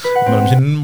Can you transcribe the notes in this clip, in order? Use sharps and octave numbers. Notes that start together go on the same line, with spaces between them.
B4
F#5
C4